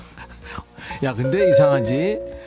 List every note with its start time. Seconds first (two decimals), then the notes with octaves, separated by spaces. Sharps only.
0.91 A5
1.24 C5
1.39 C#5
1.52 C#5
1.73 F4
1.87 E5